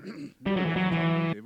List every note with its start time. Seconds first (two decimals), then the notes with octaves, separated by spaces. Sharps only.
0.46 G3
0.56 F#3
0.66 E3
0.76 F#3
0.92 E3